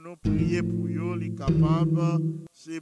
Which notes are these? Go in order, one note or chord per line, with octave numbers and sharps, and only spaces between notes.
G1 G#2 D#3
A2 F3
D#3 E3 F#3